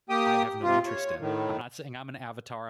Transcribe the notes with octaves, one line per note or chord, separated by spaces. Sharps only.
A#3 G4 G5 D#6
C3 F4
C#5
A2 D#3